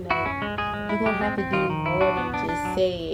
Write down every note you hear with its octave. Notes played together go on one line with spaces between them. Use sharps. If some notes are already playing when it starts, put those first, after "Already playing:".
E4 F#4
C#4
G#3
G#3 G#4
G#3
E4
G#3 G4
C4
C4
D#3 F4
D#3
E4
D4 F#4
B3
D4
D4
F#3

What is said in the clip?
know, you're gonna have to do more than just say